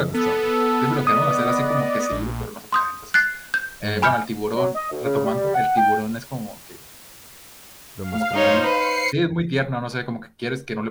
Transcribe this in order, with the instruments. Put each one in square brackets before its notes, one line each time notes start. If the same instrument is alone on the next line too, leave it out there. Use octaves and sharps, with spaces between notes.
[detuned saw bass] B3 [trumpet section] A4
[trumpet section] D5 D#5 [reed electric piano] D#6
[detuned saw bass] A#1
[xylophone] C6 D#6 G6
F#6 A6 C7
G6
G#5 B5 F6 G6 C#7
[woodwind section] F#3
D#5
D2
C#3
G3
F#5
G5
[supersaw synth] F5
[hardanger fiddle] D#4 C#5 [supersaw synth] C5
[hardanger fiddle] B4 [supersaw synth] C7 C#7